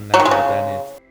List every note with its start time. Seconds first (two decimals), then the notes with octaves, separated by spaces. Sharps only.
0.14 F#3
0.20 D#3
0.25 G#3
0.31 C#3